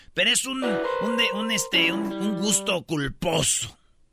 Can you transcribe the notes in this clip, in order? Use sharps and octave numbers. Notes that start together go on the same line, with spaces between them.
E4 F#4 B4 D5
A#4 C5
C#3 F3 G3 E4
G3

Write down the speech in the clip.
Pero es un, un, de, un, este, un, un gusto culposo.